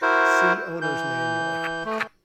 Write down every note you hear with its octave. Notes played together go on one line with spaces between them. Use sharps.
E4 F#4 A#4 C5
E3 G6
A3